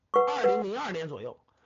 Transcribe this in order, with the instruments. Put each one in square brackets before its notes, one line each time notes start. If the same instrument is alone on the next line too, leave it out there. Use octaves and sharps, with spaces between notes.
[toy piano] B4 F#5 C#6
B4 F#5